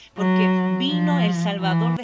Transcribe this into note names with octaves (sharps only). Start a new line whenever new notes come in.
F#3
F3
E3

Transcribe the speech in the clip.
Porque vino el Salvador de